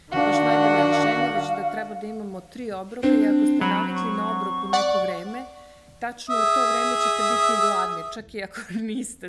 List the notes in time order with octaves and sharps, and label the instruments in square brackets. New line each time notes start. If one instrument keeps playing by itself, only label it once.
[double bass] D#3 D4 [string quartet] F#4 F#5 [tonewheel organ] F5
[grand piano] C4 [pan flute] D4
[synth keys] F#3 [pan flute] B5
[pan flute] C#6
[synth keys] D5 F#5
[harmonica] G#4 E5 D#6